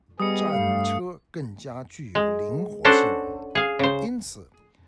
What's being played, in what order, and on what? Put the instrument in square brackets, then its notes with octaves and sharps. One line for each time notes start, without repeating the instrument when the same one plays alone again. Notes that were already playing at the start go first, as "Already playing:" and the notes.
[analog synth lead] G3 [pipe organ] B3 G#4 D#5 [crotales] D#6 C#7
[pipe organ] G2 A3 [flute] F5
[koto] G#3
C#4 D4 F#4 A4 C5
G#4 F5
C#3 C5